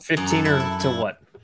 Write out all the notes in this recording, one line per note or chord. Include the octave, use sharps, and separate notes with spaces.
F#2
A4
E4
E4
E4